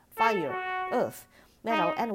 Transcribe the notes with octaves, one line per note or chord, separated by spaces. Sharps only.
A4
F#4
D#4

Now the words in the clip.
fire, earth, metal, and